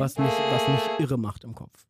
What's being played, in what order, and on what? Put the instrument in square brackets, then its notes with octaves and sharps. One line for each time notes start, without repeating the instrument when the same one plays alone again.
[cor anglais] A3 [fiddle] A#3 G#4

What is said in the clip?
Was mich, was mich irre macht im Kopf.